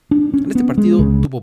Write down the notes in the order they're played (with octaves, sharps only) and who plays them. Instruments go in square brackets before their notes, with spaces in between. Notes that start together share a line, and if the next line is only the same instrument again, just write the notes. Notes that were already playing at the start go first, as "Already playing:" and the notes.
[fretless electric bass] D4
C#4
B3
G#3
C#2 C#3